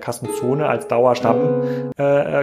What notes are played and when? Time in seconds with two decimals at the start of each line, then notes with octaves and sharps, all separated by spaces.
0.24 G#4 A4
1.20 C#3 B3 C4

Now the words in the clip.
Kassenzone als Dauerstamm äh,